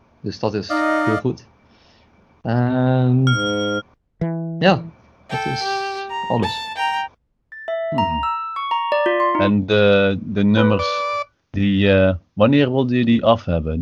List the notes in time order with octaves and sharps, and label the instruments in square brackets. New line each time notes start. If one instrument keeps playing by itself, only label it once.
[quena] D#4 [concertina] D5 D#5 F5
[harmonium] G#2 [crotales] F6
[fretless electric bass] E3
[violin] A4 G5
G4
A#5
A5
G5 A#5
[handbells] A6
E5
A#5
E6
C#6
A#5
D5
F4
C6
D#4
[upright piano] B4 F#6
[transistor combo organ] D5